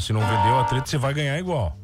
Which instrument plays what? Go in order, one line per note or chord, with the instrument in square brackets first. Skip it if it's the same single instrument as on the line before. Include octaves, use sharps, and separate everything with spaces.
[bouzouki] A#3 B3 D4 A#4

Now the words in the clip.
Se não, vendeu a treta, você vai ganhar igual.